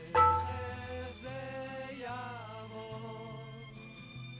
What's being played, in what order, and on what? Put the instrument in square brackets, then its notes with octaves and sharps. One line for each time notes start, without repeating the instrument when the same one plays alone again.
[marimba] F2 B4 A5 E6